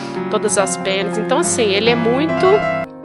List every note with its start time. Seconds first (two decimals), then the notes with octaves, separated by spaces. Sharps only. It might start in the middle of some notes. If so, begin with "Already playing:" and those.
Already playing: C#3 G3
0.16 F#3
0.58 C4 F5
1.01 F3
1.43 G2
1.86 E3
2.29 C4 E5
2.37 F5
2.45 E5
2.53 F5
2.62 E5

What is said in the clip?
todas as penas. Então, assim, ele é muito